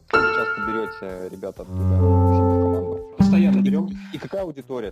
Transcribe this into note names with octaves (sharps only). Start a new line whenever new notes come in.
A4 E6 F6
F#2
C4 A4
G3